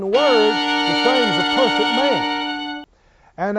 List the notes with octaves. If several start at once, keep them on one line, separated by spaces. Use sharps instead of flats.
D4 A#4 F#5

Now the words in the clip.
the word, the same is a perfect man, and